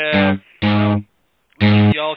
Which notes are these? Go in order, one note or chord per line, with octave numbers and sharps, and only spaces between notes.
G2
G#2
G#2